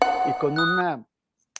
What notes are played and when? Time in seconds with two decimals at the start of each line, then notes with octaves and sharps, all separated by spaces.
0.02 F#5
0.56 D#6 F#6